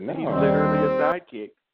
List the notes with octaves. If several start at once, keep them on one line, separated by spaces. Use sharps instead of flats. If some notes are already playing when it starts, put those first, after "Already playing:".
D#2 D#3 G3 C4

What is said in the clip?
No. he's literally a sidekick,